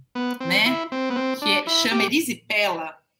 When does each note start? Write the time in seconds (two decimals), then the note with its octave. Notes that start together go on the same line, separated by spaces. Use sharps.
0.15 B3
0.40 C4
0.66 E4
0.92 C4
1.10 B3
1.16 C4
1.42 D4
1.67 E4
1.91 G4